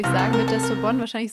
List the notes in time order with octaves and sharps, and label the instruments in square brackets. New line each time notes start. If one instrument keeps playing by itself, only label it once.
[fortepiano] C2 C3 E3 [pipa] F4
[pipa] A4
A#4
A4
A#4